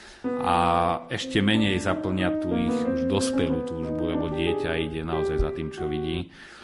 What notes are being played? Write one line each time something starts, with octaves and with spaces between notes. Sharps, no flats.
B3
C4
D4
D#4
D#4
A#3
B3
C4
C4
C#4
B3
D#4
D#4
D4
G4
G#4
G4
F#4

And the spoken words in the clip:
a ešte menej zaplňa tú ich už dospelú túžbu, lebo dieťa ide naozaj za tým, čo vidí.